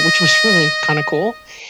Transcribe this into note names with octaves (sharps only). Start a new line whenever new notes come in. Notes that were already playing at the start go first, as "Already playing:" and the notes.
Already playing: D#5